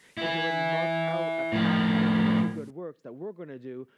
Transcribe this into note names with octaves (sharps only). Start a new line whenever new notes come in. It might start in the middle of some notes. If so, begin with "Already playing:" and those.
E4 B4
A2 F3